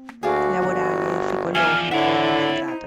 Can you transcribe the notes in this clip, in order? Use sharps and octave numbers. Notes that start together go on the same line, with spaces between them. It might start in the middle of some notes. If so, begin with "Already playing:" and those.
D2 F#4 G#4 D5 F5
G1
E2 F3 D5 E5 G#5 F6
D3 E4 C#5 E5 F#5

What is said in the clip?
laborales, psicológicos y maltrato.